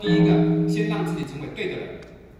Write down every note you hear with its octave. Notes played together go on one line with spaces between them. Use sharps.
E3 F3 D#4 G#4